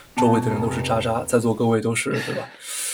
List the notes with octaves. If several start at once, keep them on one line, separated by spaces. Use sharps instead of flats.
B2 A5
F1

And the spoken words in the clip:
周围的人都是渣渣，在座各位都是，对吧？